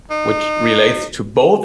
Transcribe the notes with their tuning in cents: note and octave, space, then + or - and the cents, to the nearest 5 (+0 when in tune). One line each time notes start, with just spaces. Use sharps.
D#4 -30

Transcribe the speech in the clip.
which relates to both